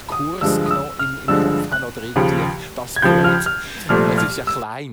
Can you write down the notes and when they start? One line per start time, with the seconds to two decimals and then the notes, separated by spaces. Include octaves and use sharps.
0.12 D#6
0.41 G2 D3 F3 G#3 E6
0.66 D#6
0.71 E6
0.99 F6
1.28 G2 D3 F3 G#3 E6
1.72 F#6
2.16 D#2 C#3 F3
2.96 G#6
3.02 D#2 C#3 F3 G6
3.24 F6
3.46 F6
3.89 C2 A#2 F3 A3 F6
4.18 F6
4.47 E6